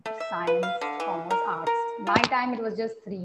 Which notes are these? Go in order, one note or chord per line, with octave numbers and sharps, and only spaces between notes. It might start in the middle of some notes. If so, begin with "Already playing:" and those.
A3
E5
B4
F5
D3
E3
A#4
A#4
F4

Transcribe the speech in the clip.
science commerce arts. My time it was just three.